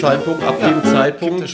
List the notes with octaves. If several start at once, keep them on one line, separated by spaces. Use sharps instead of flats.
D#2 F#4
A#4
D#2 E3 G4 C#5
D#4 F4 A4 A#4 D5 E5
A3 C#4 F4 G#4 A4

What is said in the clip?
Zeitpunkt, ab Ja, dem Zeitpunkt,